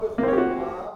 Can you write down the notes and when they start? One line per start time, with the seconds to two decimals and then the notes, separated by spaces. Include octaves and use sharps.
0.18 A#3
0.23 C4
0.28 C#5
0.33 G4
0.38 F#4